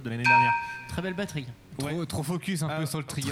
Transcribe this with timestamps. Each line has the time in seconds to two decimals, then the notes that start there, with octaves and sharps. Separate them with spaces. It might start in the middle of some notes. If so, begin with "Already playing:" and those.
0.25 A#5 G6 D7 D#7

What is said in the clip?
de l'année dernière. Très belle batterie. Trop, trop focus un peu Ah, sur le trigger.